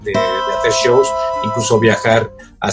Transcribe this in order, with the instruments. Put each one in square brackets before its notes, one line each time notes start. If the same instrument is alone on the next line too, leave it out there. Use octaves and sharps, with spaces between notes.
[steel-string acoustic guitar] C5 [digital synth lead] E5 [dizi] B5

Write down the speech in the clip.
de, hacer shows, incluso viajar a